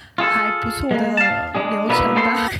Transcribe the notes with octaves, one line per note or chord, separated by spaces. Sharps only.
F4 G#4 A4
G#3 A#3
F5 A5
G#3 D4 G#4
B2 D3 A#3 B3 E4 B4
A#3 B3 A4 G5 C6